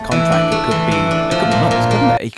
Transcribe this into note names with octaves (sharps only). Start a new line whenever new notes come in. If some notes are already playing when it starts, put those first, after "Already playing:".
Already playing: A3
E3
D4
A3
E3
E3
D4
F3
A#2
A#2
A#3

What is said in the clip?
contract. It could be it could be months, couldn't it?